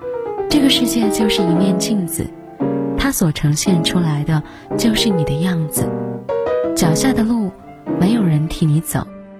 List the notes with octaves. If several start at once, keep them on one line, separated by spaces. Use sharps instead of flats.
B4
A#4
G#4
G4
D#3 A#3 C#4 E4
E4
D#4 G4
G4 A#4
E4 G#4
D#4
E3 G#3 C#4 E4
C#3 G3 A#3 C#4
A#2 G#3 C#4 E4 G#4
C#3 G#3 C#4 D#4 G4
E4
G4 A#4
G#4 B4
B2 G3 A#3
A#4 C#5
B4 D#5
E4
C#3 G#3 B3
C#3 E3 A#3 C#4 D#4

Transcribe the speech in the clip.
这个世界就是一面镜子，它所呈现出来的就是你的样子。脚下的路，没有人替你走。